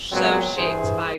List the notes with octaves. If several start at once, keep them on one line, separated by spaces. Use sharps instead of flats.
A#2 F#3 G#3 B3 C4
G2 E3 G#4 C5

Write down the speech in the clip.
so shaped by